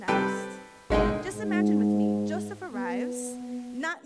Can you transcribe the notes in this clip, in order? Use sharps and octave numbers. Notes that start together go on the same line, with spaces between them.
G3 C4 D#4 G4 A4 B4
G#1 B2 D3 G#3 D#4 G5
G#2
B3